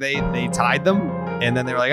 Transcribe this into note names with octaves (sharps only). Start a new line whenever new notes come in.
F2 C#3 G3 A#4
C5
F2 C#3 G3 C#5
C5
G#4
A#4
G#4
F3 C4 A#4